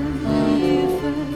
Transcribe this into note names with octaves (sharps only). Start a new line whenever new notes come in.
B2 D#3 A3
G1 F3 F#4